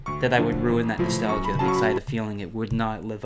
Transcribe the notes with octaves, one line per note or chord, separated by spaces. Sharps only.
D2 C#6
D3 F3
A1
A2 F3
F#2 C#6
B5
C#3 F#3 A5
C#6
B5